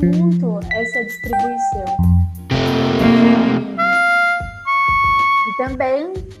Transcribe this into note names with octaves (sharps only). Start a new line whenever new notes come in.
F3
B6
G5
F2
C3 A3
A#3
F5
C#6